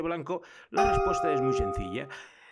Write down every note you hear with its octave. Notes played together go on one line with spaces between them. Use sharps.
G4 F5 D#6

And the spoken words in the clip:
Blanco, la respuesta es muy sencilla.